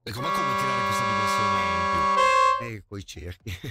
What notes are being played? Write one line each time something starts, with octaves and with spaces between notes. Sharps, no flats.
G3 C#5
C5 C#5